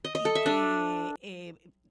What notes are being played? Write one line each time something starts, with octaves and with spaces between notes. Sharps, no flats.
D#5
D#5
A4
E5
D4